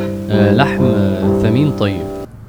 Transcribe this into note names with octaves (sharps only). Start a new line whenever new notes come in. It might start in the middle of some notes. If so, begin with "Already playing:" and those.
Already playing: G2 G3 E4 C5
G2 G3 E4 C5
G2 G3 E4 C5
G2 G3 E4 C5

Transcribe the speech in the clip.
آه لحم ثمين طيب.